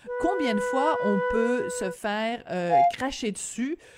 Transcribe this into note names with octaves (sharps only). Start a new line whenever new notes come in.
B4
F5 G#5